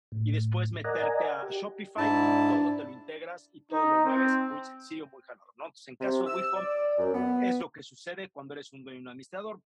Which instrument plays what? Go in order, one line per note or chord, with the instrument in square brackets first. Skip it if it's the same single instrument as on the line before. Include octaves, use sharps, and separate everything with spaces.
[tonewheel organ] A2
A#4 D5 D#5 F#5 G#5 A#5
G4
[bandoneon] G#2 E4 A5 [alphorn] D4
[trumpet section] D#4
C4
[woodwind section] C3
E6
D5
F#2
B3